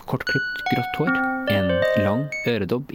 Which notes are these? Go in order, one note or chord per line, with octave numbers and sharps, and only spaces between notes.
F#6
F#5
C4
D5
C5
D#5
C#7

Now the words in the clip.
kortklipt grått hår. En lang øredobb